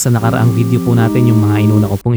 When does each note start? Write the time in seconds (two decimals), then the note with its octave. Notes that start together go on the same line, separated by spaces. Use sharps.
0.16 F3 C4 G4
0.97 G#3 D#4 G4